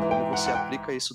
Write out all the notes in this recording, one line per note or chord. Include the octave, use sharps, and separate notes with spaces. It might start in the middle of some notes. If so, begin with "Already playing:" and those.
Already playing: G#2 E3
G5
F#5
F#5
G5